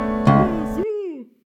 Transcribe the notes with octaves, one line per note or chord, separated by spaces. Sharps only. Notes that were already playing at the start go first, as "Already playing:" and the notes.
Already playing: A3 B3 C#4 D4
C#2